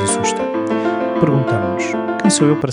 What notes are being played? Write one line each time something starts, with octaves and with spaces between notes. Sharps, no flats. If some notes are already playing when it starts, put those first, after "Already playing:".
Already playing: G3 D4
A#3
A4
C4
A2
A3
F4
C4
A2
A3
F4
C4
A2
A3
F4
D4
A2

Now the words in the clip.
assusta. Perguntamos-nos: quem sou eu para